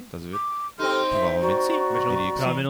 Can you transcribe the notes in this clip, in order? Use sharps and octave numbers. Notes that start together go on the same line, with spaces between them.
D6
C4 D#4 G4 A4 C6 F6
C5 E5
F#4 D5 A#5 C#6